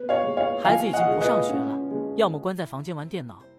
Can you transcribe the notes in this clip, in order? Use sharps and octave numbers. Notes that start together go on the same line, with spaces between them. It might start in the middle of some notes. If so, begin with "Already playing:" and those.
Already playing: B3 B4
C#5 F5
G#3
C#5 F5
F3 F5 G#5
D#5 F#5
G#3
B4 D#5
C#4
G#3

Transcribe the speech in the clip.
孩子已经不上学了。要么关在房间玩电脑，